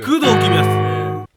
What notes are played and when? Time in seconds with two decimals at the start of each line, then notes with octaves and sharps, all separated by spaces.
0.24 G#2 D#3 F#4